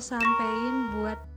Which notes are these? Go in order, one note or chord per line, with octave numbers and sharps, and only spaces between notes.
A#4 C#6 A#6 E7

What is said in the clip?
sampein buat